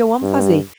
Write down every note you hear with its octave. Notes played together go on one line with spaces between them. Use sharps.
G2